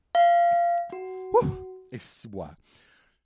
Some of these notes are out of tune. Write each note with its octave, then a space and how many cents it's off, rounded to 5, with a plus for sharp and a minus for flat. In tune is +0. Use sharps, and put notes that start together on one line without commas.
F5 -20
F#4 +15